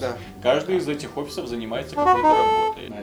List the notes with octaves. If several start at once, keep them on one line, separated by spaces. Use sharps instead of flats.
D4
F#4
B4
D#4
A4